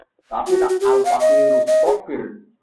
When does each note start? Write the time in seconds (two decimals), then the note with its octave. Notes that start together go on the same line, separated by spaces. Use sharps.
0.47 F#4
0.69 F#4
0.81 G4
1.05 F5
1.20 D#5
1.67 D#5
1.87 G#4